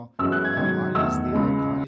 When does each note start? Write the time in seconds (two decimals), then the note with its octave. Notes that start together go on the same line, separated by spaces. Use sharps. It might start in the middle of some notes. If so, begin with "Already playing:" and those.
0.19 F#2 E3 G#3 E6
0.32 F#6
0.44 G#6
0.57 G#2 D#3 F#3 G#6
0.95 E2 D#3 A3 E6
1.32 C#2 C#3 G#3